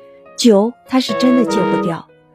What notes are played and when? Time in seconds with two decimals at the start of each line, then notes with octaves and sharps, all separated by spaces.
1.09 E3 C#5
1.48 G3 G#4 A#4